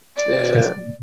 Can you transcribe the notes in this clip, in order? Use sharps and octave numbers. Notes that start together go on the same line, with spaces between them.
D5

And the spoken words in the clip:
え